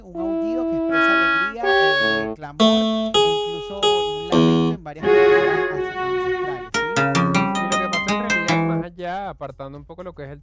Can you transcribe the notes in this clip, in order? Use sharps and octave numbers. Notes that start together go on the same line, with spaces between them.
E4
C#4
G4 C#5
A2
A3
G#4
G#4
E2
F4 F#4 G#4 C#5
F#4
A#4
C#3
F2
G3
D#5
D#5
C6
G#3
C5
E3